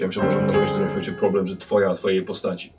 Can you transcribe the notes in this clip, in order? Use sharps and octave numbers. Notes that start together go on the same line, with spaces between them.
F#2 D3 G3 C4 C5
G#4